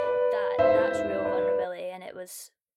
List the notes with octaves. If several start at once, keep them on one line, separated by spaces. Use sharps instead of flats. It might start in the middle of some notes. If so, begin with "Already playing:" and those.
Already playing: B4 D5
C5 E5
B4 D5